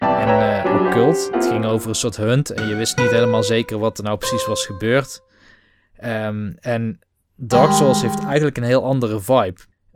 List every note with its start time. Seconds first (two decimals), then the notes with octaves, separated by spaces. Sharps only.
0.01 C2 E3 D5 E5 G5 A5
0.26 B4 C#5 E5 G5 A#5
0.64 F#3 G3 C#4 D4
0.85 G4 C5 F#5
1.33 A#3 C4 E4 F4 G#4 F#5
2.58 F#5
2.98 B4
4.23 C5
7.52 D#3 G3 G#3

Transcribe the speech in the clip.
En eh occult. Het ging over een soort hunt en je wist niet helemaal zeker wat er nou precies was gebeurd. Ehm, en Dark Souls heeft eigenlijk een heel andere vibe.